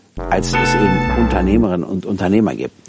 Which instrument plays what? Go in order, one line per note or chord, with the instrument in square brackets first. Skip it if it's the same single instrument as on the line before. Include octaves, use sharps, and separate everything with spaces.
[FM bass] F1
[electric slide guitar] B3 A4 [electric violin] A5
[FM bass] B1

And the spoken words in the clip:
als es eben Unternehmerinnen und Unternehmer gibt.